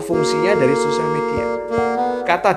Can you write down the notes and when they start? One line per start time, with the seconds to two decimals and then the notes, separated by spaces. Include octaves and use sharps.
0.12 A#3
1.70 A#3
1.96 B3